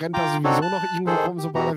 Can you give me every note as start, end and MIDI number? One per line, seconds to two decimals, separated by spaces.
0.14 0.37 65
0.14 0.37 79
0.14 0.37 82
0.14 0.37 86
0.44 0.59 60
0.44 0.59 62
0.44 0.59 63
0.44 0.59 66
0.44 0.59 69
0.44 0.59 73
0.62 0.98 81
0.62 0.98 90
1.07 1.26 51
1.07 1.26 68
1.07 1.26 69
1.07 1.26 72
1.38 1.50 67
1.55 1.70 40
1.55 1.70 47
1.55 1.70 59
1.55 1.70 66
1.55 1.70 67
1.55 1.70 82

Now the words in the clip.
rennt da sowieso noch irgendwo rum, sobald er